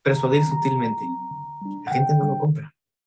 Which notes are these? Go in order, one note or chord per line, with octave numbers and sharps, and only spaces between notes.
C3 A#5
A#5
F#3 C4
A#5
C3
F#3 C4
D3
G3 D4
F#5
D3 G5
G3 D4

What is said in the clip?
persuadir sutilmente. La gente no lo compra.